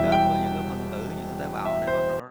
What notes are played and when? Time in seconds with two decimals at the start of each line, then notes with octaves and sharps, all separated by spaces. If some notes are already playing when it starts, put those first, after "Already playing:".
Already playing: E1 E2 E3 G3 E5 G5
0.12 G5
1.65 E5
1.87 C5